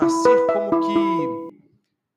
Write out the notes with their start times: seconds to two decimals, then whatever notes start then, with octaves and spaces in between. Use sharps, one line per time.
0.02 E4
0.25 B4
0.49 E5
0.72 E4
0.96 E4
1.19 B4